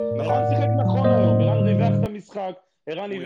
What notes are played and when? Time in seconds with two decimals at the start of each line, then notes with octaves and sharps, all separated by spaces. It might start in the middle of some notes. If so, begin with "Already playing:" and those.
Already playing: A3 A#4 D5
0.11 A2
0.29 A2 D5 F#5
0.48 A2
0.66 A2
0.85 F#3
1.04 A#3 C5 D#5
1.23 A2
1.41 D3
1.60 G3
1.79 D3